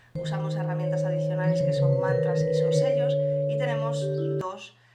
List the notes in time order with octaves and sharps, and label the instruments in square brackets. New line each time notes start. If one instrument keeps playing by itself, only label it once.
[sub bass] D#3 [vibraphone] C5
[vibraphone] C#5
[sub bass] E3 [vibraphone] C#5
[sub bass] D3 [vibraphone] C5
[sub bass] C#3 [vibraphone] B4
[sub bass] C3 [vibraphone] B4
[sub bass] D#3 [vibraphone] A#4
[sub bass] D#3 [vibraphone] B4
[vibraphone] C5
[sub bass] D3 [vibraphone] C#5
[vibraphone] G4
E4